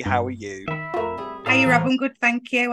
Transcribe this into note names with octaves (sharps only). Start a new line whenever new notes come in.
G2
D#3 E5 B5
F2 A3 F4 A#4
G3 G#4
A2 G#4 A4 D5 D#5 F5 A#5
A2 E3 C4 G#4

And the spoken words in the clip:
How are you? Hi, Rob. I'm good, thank you.